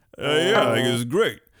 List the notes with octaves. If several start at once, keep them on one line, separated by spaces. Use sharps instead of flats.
C3
G#3